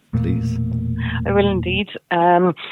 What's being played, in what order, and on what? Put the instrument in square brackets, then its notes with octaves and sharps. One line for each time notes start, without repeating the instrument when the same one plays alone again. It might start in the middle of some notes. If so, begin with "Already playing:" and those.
[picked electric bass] E1 A#2 A3 A#3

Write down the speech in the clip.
please? I will indeed. Um,